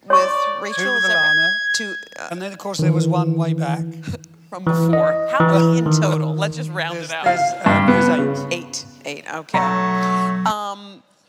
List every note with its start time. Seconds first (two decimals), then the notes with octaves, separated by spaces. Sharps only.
0.10 C#5 D5 C#6
0.73 G#6
2.79 D#3 E3
4.67 E3
4.93 D#5
5.40 E3
5.86 D#3
7.26 F5
7.66 G2
7.88 B3
8.19 C#3
9.54 B1 F#3 A3 F#5 A#5